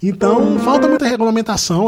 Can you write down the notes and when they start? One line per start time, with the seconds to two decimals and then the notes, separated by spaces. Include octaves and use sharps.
0.21 A#3 A#4
0.38 G#3 G#4
0.56 A#3 A#4
0.74 C4 C5